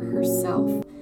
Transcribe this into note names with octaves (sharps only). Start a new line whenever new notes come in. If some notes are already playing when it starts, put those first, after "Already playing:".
Already playing: A#2 F#3 C#4
A#2 F#3 C#4
C#3 G#3 C#4